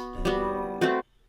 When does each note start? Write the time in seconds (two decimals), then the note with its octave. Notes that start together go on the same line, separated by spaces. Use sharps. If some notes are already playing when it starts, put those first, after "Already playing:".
Already playing: B3 F#4
0.25 G3 B3 F#4
0.81 A3 C4 F#4 B4